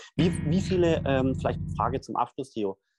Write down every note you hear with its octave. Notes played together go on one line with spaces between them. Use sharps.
G1 F2 A2 E3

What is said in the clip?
Wie, wie viele, ähm, vielleicht Frage zum Abschluss, Theo,